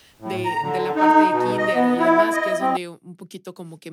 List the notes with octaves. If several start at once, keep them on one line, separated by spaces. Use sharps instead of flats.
A2
A#5
D3
D#4
B2
D#5
B3
E4
D#5
C4